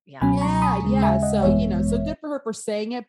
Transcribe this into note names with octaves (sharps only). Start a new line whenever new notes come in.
C#2 B2 F#3 C#4 G#5 B5
A#5 C#6
B5 D#6
D#2 C#3 G#3
E5 G#5
D#5 F#5
G#1 F#2 E3 G#3 B3 C#5 E5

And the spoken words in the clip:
Yeah. Yeah. Yeah. So, you know, so good for her for saying it.